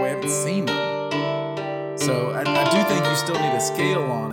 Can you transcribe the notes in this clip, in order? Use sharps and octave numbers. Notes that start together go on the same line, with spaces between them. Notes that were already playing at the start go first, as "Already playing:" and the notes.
Already playing: G3 C5
D3
D4 A#4
D3 E4
G3
D3
D4 F4
E4
F4
D5
D3
A#4
A3 G4
D3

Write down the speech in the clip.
We haven't seen him. So I, I do think you still need a scale on